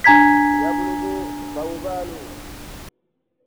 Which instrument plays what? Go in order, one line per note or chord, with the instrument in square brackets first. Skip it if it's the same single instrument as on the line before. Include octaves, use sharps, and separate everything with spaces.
[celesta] D4 G#5 A#5 G#6 B6